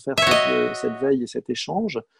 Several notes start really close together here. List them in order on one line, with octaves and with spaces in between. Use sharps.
E5 C#5 F#4 D#5